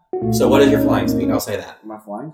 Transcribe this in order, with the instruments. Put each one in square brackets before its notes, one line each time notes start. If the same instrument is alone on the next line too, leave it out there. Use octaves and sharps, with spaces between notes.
[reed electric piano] F#4
C2 A#2 A3 F4
D#4
D#4
C#4
C4
A#3
C#4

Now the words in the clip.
so what is your flying speed? I'll say that Am I flying?